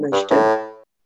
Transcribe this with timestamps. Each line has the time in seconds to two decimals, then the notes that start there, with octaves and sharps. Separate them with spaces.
0.12 G2
0.31 A2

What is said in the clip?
möchte.